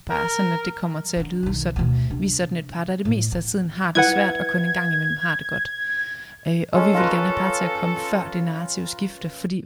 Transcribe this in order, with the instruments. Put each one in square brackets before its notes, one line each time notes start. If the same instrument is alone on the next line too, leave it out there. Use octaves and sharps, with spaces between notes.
[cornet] A#4
[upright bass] D3 D#3
B1 D#3
D2 B2
C3 D4
A2
B3
[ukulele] E4 B4 F#5 [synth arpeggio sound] G#6
[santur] G#3 C#4 [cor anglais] A4
[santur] F4 A#4 B4